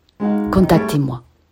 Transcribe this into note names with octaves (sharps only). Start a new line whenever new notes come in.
G#3 D#4 F#4 F5
C3 D#4
G3 A3 G4 G#4 C#5 E5